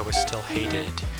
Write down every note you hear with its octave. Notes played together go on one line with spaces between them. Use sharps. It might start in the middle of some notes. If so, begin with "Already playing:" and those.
G4 F5 F#5
B3 A4
D#4
D#3 A3 B3 D#4 G4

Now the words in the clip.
was still hated,